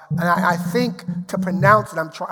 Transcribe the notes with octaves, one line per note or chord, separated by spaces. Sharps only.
D#3
F3
F#3
F3
F3
F3
F3
F#3
F#3
C#3
B2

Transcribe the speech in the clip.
and I, I, think to pronounce it, I'm trying.